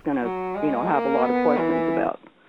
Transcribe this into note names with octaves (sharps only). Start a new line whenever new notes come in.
F#3
G#3
A#3
B3
E3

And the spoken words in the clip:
going to you know, have a lot of questions about